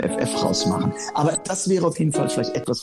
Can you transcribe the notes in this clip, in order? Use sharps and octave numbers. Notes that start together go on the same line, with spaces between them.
A3 C#4
E4 G#4
E4 G#4
D#4 F#4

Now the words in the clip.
FF rausmachen. Aber das wäre auf jeden Fall vielleicht etwas,